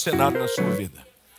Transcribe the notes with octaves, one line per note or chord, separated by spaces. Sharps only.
F#2 E4 F#4
A#4 C5
D3 F#3 A3 B4 C#5